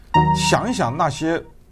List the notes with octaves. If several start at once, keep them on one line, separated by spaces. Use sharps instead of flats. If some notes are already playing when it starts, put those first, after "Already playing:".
D#2 D#3 F#3 A#5